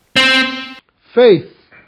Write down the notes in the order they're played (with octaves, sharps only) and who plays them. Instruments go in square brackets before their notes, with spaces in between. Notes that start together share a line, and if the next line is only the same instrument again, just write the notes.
[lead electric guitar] C4